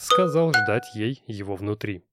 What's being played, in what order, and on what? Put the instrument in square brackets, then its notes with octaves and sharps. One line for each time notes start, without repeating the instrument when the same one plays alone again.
[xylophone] B4 D#6
F#5 F#6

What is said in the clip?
сказал ждать ей его внутри.